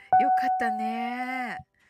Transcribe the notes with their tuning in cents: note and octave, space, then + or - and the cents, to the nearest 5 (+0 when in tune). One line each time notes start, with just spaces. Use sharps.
F#5 +15